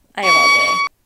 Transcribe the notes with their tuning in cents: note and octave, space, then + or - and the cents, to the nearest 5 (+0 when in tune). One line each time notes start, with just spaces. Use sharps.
C#6 +35